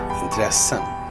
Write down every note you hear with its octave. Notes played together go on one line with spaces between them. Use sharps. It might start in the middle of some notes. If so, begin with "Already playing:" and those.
Already playing: E2 B2 G3 B3 F#5 A5
G5 B5
A5 C#6
G5 B5
G5 B5